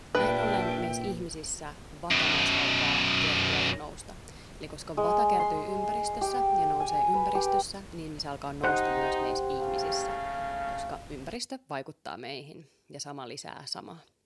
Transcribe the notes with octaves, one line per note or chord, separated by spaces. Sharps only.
G2 A#2 D4 B4 E5 G5
F#2 B2
G#3
C6
G4
G#5
B4
G4
D#4 G4 C5 F#5
C#3 A3 F5